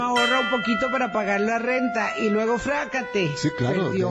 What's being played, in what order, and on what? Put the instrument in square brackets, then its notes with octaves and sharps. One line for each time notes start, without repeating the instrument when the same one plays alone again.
[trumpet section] D5 [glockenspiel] F6 B6 E7 G7
[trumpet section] E5
F5
F5
E5
C5
B4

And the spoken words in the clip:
ahorra un poquito para pagar la renta y luego frácate. Sí, claro, Perdió.